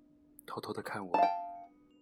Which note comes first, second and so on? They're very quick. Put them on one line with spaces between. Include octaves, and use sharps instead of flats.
A5 F5 G5